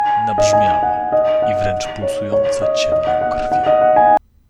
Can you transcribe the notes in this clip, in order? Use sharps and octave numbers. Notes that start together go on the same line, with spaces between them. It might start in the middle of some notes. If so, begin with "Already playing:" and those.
Already playing: G#5
D#5
G#5
F#5
D#5
F#5
C#5
C#5
D#5
D#5
F#5
F#5
F#5
D#5
F#5
G#5